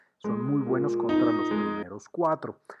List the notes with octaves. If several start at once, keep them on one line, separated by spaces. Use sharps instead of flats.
G#3
A#2
D#4
G#3